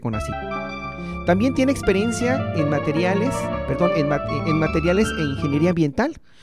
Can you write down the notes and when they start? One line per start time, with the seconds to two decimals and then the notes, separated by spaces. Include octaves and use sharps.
0.13 C#2 E5
0.27 C#3 G5
0.42 G3
0.51 C#4 D6
0.69 C#2 D6
0.84 C#3
0.98 F3
1.12 C#2
1.26 G2
1.41 E3
1.55 A#3
1.69 G2
1.83 A2 F5
1.97 F3 F5
2.12 A3
2.21 E5
2.26 A2
2.39 G2 D5
2.54 E3 C#5
2.68 A#3
2.78 C#4 C#5
2.96 A2 A#4
3.10 F3 C#5
3.25 A#3 E5
3.34 D5
3.40 D4
3.53 C#2 C#5
3.67 C#3
3.82 G3 D5
3.96 C#2
4.10 A1 E5
4.24 A2 C#6
4.39 G3
4.48 A1 D6
4.66 D2 E6
4.82 D3 F6
4.95 A3
5.05 D2 G6
5.24 G2
5.37 E3 D6
5.52 A#3